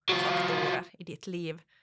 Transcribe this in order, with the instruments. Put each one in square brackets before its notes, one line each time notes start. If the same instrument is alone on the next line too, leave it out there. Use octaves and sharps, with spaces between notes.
[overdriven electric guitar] F#3 F4